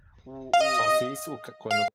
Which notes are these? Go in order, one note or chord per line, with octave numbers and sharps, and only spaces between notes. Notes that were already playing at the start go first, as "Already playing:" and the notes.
F5
D#5
F5